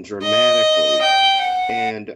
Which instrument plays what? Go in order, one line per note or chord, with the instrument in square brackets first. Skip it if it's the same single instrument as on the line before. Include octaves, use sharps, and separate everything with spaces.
[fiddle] D#5
G5
F#5